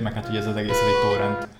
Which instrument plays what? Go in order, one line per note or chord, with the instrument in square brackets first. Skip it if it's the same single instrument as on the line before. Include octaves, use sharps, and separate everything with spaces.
[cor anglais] F4
[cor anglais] F4 [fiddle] B4
[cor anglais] F#4
F4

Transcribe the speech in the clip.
meg hát ugye ez az egész ez egy torrent